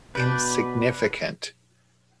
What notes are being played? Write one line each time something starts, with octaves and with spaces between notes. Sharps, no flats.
B2 D4 B4 D5 G6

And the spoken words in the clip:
insignificant